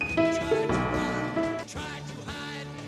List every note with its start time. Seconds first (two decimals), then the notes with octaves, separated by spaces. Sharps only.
0.01 D#7
0.17 E4
0.51 A4
0.69 B1
1.36 E4